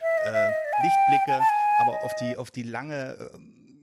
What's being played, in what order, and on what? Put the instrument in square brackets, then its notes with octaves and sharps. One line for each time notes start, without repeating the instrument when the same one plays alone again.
[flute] E5
D#5
E5
D#5
D5
G#5
G5
G#5
A5
G#5
D#5